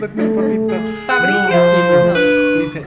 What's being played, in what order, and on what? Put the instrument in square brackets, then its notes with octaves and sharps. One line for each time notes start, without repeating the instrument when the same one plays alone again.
[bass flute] A3
[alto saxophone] G#4
[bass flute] G#4 [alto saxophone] F#5
[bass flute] F3 [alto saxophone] C5
[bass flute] D4 [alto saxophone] B4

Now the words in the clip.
doctor Papito. ¿Fabricio? No, y no. No. Y dice,